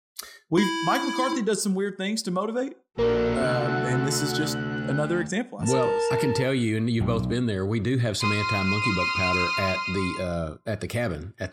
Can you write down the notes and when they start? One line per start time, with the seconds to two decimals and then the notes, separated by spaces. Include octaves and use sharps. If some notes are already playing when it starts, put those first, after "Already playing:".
0.58 E4
2.99 A#1 A#3 D4 F#4 A4 A#4
3.42 D2 C3 F#6
5.64 A#4 A5
7.01 B1
8.20 C6 D#6 F6